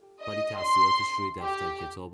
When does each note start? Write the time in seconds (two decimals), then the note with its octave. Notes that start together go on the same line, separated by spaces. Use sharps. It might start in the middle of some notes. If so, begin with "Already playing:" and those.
0.22 D#5
0.59 C6
1.42 G4